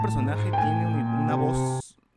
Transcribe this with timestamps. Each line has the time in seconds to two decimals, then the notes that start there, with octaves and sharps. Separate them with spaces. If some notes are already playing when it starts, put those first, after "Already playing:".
Already playing: A2 A5
0.23 G#2
0.53 G5
0.58 A2 G#5
0.93 A#2
1.29 C3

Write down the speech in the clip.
personaje tiene una voz